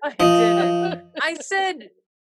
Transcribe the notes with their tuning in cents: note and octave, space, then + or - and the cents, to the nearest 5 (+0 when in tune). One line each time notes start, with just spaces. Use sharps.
F3 -20 D#5 +0